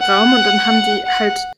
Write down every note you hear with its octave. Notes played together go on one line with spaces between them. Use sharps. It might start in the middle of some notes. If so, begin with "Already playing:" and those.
Already playing: F#5
F#5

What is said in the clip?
Raum und dann haben die halt